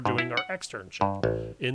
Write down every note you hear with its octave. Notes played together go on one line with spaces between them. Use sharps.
G#2
E4
F#5
G2
A1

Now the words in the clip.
doing our externship in